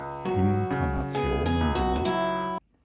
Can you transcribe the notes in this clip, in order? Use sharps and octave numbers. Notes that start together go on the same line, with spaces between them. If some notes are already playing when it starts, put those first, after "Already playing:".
Already playing: C#2
F#3 F#4
C#3
B3 G#4
G#4
C#2
F#4
F#4
F#3 E4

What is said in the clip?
Inkarnationen benutzt,